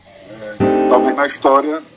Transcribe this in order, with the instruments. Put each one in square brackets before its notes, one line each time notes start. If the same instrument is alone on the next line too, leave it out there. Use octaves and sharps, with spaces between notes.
[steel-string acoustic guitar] A3 C4 D4 D#4 G4